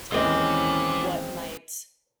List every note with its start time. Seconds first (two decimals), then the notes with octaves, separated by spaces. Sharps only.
0.12 D#2 E3 G#3 C4 C#4 F4 D5